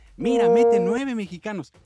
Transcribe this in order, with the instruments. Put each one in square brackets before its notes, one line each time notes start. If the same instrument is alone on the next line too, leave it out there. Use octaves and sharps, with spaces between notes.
[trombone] A#3